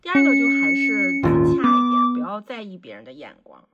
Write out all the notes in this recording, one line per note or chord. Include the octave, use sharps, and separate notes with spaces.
C#4 C#7
G#1 D#2 A#2 F4
B3 D6